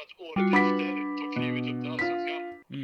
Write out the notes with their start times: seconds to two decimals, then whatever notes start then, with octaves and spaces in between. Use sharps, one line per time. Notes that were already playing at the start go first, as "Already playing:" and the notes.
0.36 G3 F4 F#4
0.53 D4 B4 F#5 B5 D6 B6
1.36 B2
1.99 F4 B6